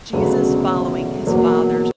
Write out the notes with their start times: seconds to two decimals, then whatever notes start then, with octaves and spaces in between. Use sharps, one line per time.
0.13 E1 D2 C#3 F#3 B3
1.27 E2 B2 F#3 A#3